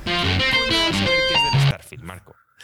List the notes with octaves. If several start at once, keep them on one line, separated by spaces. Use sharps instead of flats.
F3
F#2
C4
C5
E4
G2
C5
A#5
C#2